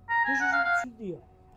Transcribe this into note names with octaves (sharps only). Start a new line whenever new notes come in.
A#5
G#5
F#5
F5
F5